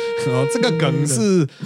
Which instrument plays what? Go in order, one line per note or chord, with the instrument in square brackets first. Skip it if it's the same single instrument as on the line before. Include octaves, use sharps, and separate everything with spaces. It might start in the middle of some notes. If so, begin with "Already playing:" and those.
Already playing: [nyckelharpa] A#4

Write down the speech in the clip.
啊，这个梗是